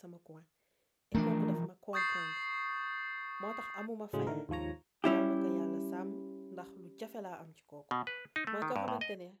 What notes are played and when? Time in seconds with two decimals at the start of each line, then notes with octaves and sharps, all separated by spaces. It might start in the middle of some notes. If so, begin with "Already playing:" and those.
1.15 E3 F3 A3 D4 A#4
1.93 C#6 D#6 G6 A6 C7
4.13 A2 C#3 F#3 G#3
4.27 A2 D3 D#3 A3 A#4
4.49 D#2 G#2 F3 C#5 A#5
5.04 G3 C#4 E4 G4
7.91 B2
8.07 B4
8.36 D#4
8.47 A3
8.62 D#3
8.76 G2
8.88 A2
9.01 D#5